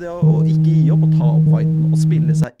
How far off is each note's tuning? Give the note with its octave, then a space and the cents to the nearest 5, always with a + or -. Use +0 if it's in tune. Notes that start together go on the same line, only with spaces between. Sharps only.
D#3 +20
D#3 +20